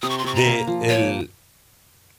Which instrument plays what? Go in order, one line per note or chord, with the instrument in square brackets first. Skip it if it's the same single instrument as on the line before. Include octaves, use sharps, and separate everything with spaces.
[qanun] C3 [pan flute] D#6
[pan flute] C#6
C6
[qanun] C3 [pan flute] C#6
[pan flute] A#5
[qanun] A#3
F3
[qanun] A#3 [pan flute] C#5